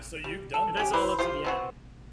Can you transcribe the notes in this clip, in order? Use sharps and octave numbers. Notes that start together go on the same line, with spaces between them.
G3
A4
C#4 G4
E4 B4 C5
F4 G4 C5
B3 C4 F#4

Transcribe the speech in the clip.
So, so you've done And that's all up to the abbot.